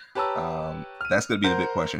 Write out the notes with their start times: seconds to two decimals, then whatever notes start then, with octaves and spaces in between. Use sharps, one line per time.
0.15 G4 B4 C#5 A5 A#5 E6
1.01 F6 D#7
1.44 A#4 C5 F#5 A#5 G6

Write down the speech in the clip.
um, that's going to be the big question.